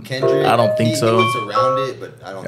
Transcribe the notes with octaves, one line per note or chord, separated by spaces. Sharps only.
F4 G4 A#4 C5 E5
D#5
C#6 D7 G7
C5 C#6 E6